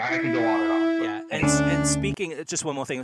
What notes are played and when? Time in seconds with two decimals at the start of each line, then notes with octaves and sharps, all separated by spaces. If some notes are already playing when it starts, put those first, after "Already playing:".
0.10 E4
1.42 D2 D3 A3 C#4 D4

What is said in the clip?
I could go on and on. Yeah, anyway. and and speaking just one more thing.